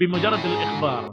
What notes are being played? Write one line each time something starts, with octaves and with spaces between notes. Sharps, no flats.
G#2 C#4 E4
A2
G#2 E4 G#4
F#4 A4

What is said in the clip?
bi mujarradil ikhbar